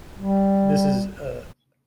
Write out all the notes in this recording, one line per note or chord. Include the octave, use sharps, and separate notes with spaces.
G3